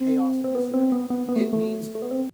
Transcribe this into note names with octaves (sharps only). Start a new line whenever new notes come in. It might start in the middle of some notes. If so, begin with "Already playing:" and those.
Already playing: C4
C4
B3
C4
B3
B3
B3
A3
A3
A3
B3
C4